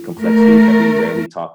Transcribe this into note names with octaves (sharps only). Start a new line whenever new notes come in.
A3 A#4